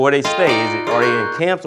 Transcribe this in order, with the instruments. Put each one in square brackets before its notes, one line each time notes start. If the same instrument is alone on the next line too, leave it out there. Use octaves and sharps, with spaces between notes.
[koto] F4 [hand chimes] A4 D#5 G5
[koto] D#4 D5 A#5 [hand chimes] D7
[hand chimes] F4
[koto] A#3 F4 [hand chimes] G#4
[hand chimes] C#6 F#6 G6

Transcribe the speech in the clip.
where they stay. Is it are they in camps